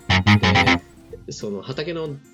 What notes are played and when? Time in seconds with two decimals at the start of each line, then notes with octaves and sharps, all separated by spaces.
0.11 F#2
0.28 G#2
0.44 F#2
0.56 F2
0.67 F2